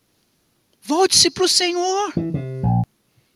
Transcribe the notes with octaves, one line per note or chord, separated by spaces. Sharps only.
E3
C3
A#1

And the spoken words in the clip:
Volte-se para o Senhor.